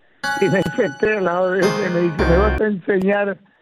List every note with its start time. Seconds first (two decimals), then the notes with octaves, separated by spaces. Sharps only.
0.24 C#4 F#6
1.62 C#2 D#3 C5 D#6
2.19 C2 D#3 F3 D#4 F4 F#4 G5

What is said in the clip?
y me senté al lado de ese y me dice, me vas a enseñar